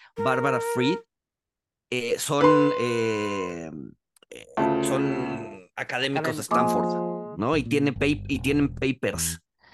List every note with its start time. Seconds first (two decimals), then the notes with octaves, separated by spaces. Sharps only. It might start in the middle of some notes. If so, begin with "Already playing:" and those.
0.17 A#4
2.41 B4 C6
4.57 D2 C#3 F4 E5 A5
6.51 F3 G#3 A#3 D6 D#6
7.53 A#1
7.66 A#2
7.96 G1
8.33 E1
9.14 E2